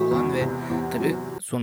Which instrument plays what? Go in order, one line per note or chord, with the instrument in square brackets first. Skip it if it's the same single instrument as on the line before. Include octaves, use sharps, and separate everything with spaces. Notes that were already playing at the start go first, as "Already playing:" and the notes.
Already playing: [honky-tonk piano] E3 G#3 [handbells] F#4
[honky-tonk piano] E2
C3
E2
F#3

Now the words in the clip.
olan ve tabi son